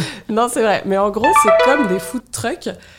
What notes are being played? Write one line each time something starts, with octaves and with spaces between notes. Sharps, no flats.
A5
D6
E5
B4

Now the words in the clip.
non, c'est vrai. Mais en gros, c'est comme des food trucks.